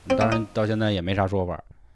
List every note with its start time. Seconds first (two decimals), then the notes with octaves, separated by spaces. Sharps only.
0.10 C4
0.21 A#3
0.32 D#4